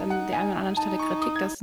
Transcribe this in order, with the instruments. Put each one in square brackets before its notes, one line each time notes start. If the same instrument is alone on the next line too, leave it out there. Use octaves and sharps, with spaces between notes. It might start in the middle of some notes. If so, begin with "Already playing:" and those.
Already playing: [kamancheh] D#4 [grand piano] A5
[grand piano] F#5
G#5
[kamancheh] D#4 [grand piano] A5
[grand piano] C#6
D#6
G#6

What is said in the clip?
an der einen oder anderen Stelle Kritik, dass